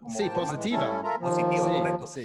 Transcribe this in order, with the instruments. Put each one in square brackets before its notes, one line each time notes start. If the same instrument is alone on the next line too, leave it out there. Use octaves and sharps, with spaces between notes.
[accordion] A2 F3 A#3 G5 A5
A2 E3 G#3
G3 A3 C#4 E4 A4
F4 A4 A#4 E5 A#5
D#2 F3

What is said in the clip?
Como sí, positiva. positiva, correcto.